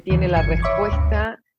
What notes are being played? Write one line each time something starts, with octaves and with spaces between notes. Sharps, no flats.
D#2 C#3 E3
G#1 G2 F3 G#6 C#7
C#5 E5 B5 C#6 D6
D2 G2